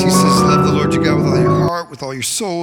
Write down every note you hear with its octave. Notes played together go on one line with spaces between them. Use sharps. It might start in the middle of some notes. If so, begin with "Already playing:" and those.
Already playing: F1 C#3 F#3
B3 C#6
C#6
D2 D6
E6
G2
E3
G#1
G#1
C#6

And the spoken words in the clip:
He says, Love the Lord your God with all your heart, with all your soul,